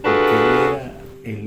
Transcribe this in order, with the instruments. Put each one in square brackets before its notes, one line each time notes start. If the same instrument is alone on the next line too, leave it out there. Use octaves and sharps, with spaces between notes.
[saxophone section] D4 F4 F#4 G#4 A4 B4